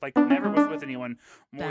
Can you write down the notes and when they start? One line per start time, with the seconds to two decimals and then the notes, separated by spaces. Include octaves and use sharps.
0.16 B3 D4
0.30 C#4
0.44 G#3
0.57 D4